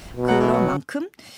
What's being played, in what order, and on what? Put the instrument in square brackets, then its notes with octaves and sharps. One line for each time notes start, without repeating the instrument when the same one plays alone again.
[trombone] B2
[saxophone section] F#3
E3
F#3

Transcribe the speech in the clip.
그런 만큼